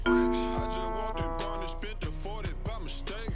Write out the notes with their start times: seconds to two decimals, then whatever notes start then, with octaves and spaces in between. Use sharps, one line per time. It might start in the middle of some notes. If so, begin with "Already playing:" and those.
0.06 A3 B3 F4
1.14 E3